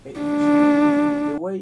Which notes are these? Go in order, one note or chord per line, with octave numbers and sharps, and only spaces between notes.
D4